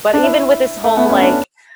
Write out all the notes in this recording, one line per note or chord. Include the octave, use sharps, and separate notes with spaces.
D4
E4
A3
B3
C#4
D4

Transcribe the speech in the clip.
But even with this whole like